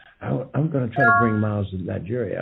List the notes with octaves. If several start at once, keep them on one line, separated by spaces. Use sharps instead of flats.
F5 C#6 F6 G#6